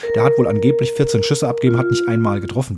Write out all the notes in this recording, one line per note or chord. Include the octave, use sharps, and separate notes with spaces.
A#4
F4